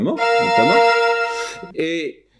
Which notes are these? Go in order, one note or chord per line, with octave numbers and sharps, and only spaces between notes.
A#4 F5 E6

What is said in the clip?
mort notamment, et